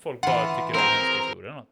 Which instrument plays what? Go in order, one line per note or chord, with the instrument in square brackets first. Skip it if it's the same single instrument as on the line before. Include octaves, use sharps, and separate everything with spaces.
[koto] E3 F4 [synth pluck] F#5
[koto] C4 G#4 [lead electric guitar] A#4 [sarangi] A#5